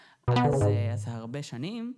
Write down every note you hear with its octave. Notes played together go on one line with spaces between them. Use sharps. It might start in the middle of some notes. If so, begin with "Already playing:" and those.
B2
B3
D3
C#3
G#2